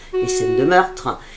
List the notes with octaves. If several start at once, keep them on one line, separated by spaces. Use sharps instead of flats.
F#4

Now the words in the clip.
les scènes de meurtre,